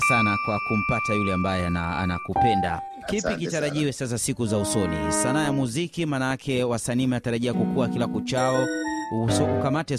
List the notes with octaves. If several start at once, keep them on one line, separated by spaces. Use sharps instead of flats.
D6 D7
G5
G#3 D#4
D#3 F#3 G#3 B3
E4 C5 A#6
D#4 B4
A5
E2 G2 B3 C5 D5 D#5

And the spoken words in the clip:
sana kwa kumpata yule ambaye anakupenda. Kipi kitarajiwe sasa siku za usoni? Sanaa ya muziki maanayake wasanii mnatarajia kukua kila kuchao. Uso, ukamate